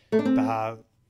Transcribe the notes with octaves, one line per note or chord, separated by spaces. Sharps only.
A3
D4
C4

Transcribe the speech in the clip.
da